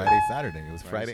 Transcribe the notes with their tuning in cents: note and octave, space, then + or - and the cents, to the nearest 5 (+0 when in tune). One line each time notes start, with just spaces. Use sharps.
G#5 +40